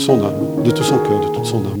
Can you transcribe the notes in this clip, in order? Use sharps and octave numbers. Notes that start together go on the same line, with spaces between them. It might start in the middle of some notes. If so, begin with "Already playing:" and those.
Already playing: C#3
D#3 D#5
A#3
D#3
D#3 C#5
A#3 A#4
G#4
D#3 F#4
A#3 G#4
A#3
A#2
A#2